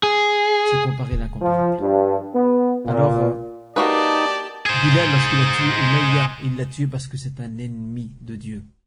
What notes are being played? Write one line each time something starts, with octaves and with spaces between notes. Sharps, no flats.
G#4
F3
G2
B3
A#2
A#3 D#4 F#4 G4 B4 D5 A5
G#4 C5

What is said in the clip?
c'est comparer l'incomparable. Alors, Bilal, lorsqu'il a tué Umayya, il l'a tué parce que c'est un ennemi de Dieu.